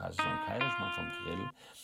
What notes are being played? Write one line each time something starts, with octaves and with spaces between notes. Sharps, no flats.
D#4
F4